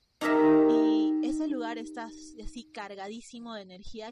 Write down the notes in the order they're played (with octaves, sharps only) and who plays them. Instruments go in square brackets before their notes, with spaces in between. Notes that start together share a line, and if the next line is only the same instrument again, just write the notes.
[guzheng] D#4 G4 G#4 A#4 D#5 E5